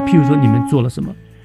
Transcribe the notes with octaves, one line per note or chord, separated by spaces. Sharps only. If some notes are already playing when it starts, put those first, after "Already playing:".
Already playing: C#4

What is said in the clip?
譬如说，你们做了什么？